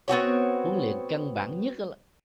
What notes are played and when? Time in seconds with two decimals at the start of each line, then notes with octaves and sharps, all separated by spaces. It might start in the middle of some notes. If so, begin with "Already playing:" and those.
0.08 B3 C4 F#4 C#5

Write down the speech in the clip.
Huấn luyện căn bản nhất đó,